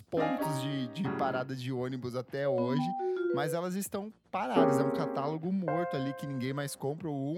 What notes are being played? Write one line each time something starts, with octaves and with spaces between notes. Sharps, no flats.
C4 D4 D5 D#5 F5 G#5
C#4 D#4 G4 A#5
A2 C#3 F#3 G3
C#5
B3
G5
F#4
F4
B4
A#3 C4 C#4 G4 G#4 A#4
C5 F5